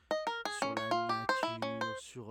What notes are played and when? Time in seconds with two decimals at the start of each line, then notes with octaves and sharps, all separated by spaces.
0.11 D#5
0.27 A#4
0.45 G#4
0.62 C#4
0.77 C#5
0.91 F4
1.09 G4
1.29 C5
1.43 E4
1.62 C#4
1.81 C5